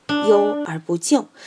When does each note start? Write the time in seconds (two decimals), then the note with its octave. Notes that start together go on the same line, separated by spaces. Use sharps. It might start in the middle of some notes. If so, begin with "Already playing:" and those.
0.09 D4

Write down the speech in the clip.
忧而不救。